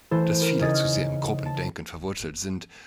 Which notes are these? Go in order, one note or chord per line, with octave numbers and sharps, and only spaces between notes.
E3 A3 E4 A4 C5
A#4
C#3 C#4 D#4 D#5 G#6 A6
F6
A5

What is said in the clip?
dass viele zu sehr im Gruppendenken verwurzelt sind